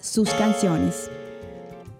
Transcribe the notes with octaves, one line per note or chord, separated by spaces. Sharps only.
A#3 G#4 A4 C#5 F5